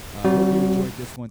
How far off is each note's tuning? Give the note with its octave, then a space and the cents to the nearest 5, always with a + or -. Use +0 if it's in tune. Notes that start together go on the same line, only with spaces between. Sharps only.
G3 -40 C4 +25 F#4 +0